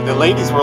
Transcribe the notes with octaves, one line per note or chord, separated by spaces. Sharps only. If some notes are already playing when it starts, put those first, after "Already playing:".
Already playing: B2 A3
F2
F2
D3